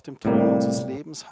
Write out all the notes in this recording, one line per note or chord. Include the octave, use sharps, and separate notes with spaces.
A2 C3 G3 A#3